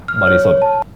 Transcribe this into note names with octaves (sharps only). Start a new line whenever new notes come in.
F6
C#5
A5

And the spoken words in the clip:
บริสุทธิ์